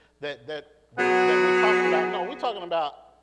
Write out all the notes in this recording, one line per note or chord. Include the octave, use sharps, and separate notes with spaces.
F#3 B3 G#4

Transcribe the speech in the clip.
that that that we're talking about, no, we're talking about,